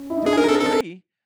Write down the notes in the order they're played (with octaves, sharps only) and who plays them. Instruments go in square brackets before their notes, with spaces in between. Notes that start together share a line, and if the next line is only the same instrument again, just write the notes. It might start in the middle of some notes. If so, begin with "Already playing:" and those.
Already playing: [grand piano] C#4
E4
D#4
[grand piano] D4 [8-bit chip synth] G#4
[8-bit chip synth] A#4
[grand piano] C4 [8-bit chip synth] A4
[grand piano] D4 [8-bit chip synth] A4